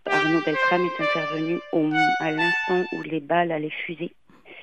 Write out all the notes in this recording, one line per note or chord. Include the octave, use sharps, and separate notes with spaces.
G4
C5
D5
F#5
A5